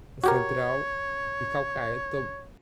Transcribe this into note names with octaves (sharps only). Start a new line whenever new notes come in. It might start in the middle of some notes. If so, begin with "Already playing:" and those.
F#4 G4 A#4 C#5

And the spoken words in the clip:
o Central e Calcaia to,